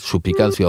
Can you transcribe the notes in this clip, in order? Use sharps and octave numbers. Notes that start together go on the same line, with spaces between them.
G4